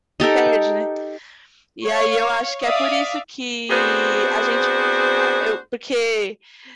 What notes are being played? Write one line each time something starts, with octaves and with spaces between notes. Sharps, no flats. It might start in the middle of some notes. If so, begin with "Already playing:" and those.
D#4 G4 A4 A#4
C#5 F5
D5 E5 F5 D#6
B3 C4 D4 F#4 G#4 C5